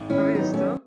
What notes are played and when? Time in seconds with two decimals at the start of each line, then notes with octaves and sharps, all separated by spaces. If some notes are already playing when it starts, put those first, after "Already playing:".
Already playing: G#1
0.09 D#3 C#4 E4
0.35 F#3 B3 D#4
0.53 A3 C#4